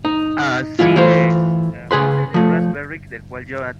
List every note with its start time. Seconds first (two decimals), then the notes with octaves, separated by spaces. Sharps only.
0.05 D#4
0.79 E3 G#3 E4 F4
0.96 E3 A3 F4 C5
1.91 C#3 G#4 B4 C6
2.34 F3 A3